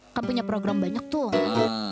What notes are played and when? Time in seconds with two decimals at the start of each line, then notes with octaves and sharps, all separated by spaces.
0.23 G3
0.68 C#4
1.32 D4 F#4 A#4 B4 C#5 E5
1.55 D#4 E4 F#4 G#4 A4 E5